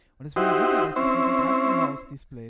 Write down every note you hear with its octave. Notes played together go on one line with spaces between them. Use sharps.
D#4 E4 F#4 G4 C5
C4 C#4 E4 C5